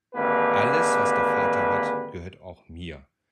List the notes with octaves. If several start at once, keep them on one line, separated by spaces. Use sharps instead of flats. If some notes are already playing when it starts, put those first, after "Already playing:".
G#1 D3 A#3 G4 B4